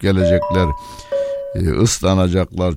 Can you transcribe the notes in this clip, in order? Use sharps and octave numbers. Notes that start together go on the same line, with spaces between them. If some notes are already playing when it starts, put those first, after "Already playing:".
D5
B5
C#5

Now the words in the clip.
gelecekler ıslanacaklar